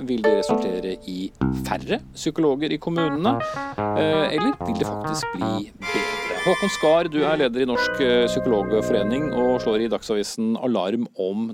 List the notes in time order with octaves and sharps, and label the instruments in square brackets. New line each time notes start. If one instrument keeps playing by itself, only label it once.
[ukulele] A4 D5
[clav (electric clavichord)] A3 B3
C2
C#4
A#2
D#5
C#4
G#2
G3
G#4
F2
G#2
D#3
A#4
A2
[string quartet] G#4 A4 B4 F5 C6 D6
B4 C6 D6 A6
F3 F#4 G4 A4
[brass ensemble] B1 [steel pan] B4 [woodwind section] C5 [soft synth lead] D#5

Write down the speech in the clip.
Vil det resultere i færre psykologer i kommunene? Eh, eller vil det faktisk bli bedre? Håkon Skar, du er leder i Norsk eh, psykologforening og slår i Dagsavisen alarm om